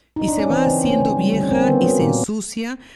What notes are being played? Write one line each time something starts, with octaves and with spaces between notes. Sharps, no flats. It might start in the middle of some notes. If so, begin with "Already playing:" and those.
D#4
D4
C#4
E3 C4
C#3
A3 C#4
C#3
G3
D3
C#4
A#3 C4
D3 B3
F#3 A#3
A#2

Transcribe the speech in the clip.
y se va haciendo vieja y se ensucia